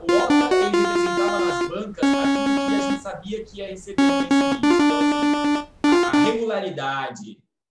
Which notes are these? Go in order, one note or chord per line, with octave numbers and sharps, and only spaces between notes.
F4
D4
F#4
F4
C#4
C#4
C#4
D4
F4
D4
D4
F4
D4